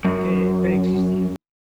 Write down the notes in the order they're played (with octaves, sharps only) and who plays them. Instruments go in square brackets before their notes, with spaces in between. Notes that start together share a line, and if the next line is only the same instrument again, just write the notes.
[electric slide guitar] F#2